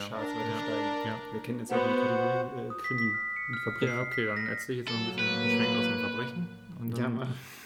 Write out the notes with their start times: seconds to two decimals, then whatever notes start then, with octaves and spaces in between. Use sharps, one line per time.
0.15 D4 A#4
1.71 B3 F#4 C5 F#5
2.70 D#6
2.84 B6
2.98 B6
3.14 F6
3.36 C#7
3.53 F6
3.87 C7
4.12 B6
4.36 A#6
4.88 A2 F#3 A#3 A4
5.19 B4